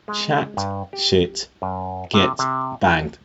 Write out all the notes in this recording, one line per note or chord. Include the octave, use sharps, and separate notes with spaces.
G#3
G2
G4
F#2
C3
C3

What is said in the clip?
Chat shit, get banged.